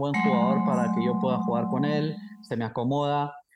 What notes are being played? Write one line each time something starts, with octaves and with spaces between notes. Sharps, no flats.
F#3 G#3 A3 F#5 C6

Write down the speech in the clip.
buen jugador para que yo pueda jugar con él, se me acomoda.